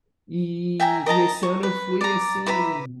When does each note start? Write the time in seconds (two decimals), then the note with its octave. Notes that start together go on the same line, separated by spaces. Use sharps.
0.80 E5 G5 G#5 A#5
1.06 A#4 D#5 A5 A#5
1.43 C#5
1.63 B4
2.01 D5 A#5
2.46 E4 B4 A#5 B5